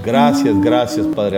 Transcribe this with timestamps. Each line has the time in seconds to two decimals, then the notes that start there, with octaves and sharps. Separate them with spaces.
0.13 A#3
0.30 C#4
0.48 D4
0.66 D#4
0.89 D#4